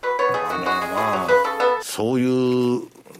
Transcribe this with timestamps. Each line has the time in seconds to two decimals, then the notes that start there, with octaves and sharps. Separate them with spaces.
0.03 F#3 B4
0.19 B3 C#5
0.34 A3 G#4
0.50 D#3 F#4
0.66 G#3 F#4
0.81 G#3 G#4
0.97 F#3 G#4
1.13 F#3
1.28 C#3 B4
1.44 C#3 A4
1.60 B3 A4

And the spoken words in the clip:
あら、まあ、そういう、